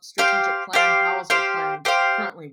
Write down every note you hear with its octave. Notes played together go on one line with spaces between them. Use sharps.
G4 C5 F5
G4 C5 F5
G4 C5 F5
G4 C5 F5